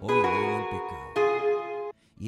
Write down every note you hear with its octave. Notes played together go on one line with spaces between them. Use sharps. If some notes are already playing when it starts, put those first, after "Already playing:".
G#4 B4
F#4 A#4
F4 G#4